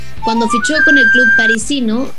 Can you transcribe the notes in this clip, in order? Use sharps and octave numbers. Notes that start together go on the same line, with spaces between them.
A5
A#5
D6
F#6
A6
G6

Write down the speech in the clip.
cuando fichó con el club parisino